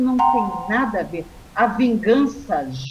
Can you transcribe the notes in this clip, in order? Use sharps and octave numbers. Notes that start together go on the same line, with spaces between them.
F#5 G5 A#5 C6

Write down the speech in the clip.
não tem nada a ver. A vingança